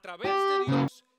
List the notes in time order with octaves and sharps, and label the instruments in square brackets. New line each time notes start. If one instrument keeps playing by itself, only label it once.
[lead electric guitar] G4
C#3 A#3